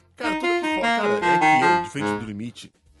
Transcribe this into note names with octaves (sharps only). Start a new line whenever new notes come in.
D#4
F4
D#4
A#3
G#3
F3
D#3
F3
G#2